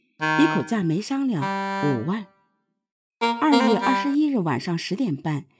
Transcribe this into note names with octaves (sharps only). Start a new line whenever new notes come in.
D#3
G3
A#3
A#3
C4
A#3
G3